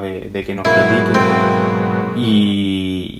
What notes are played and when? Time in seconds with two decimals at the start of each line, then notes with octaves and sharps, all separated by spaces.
0.65 G#2 B2 F#3 A#3 E4
1.14 A#3 C4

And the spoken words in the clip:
de, que nos critiquen y,